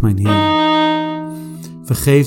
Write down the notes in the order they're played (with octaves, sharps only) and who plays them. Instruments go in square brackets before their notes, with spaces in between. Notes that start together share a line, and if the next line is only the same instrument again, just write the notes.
[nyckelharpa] D#4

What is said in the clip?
mijn Heer. Vergeef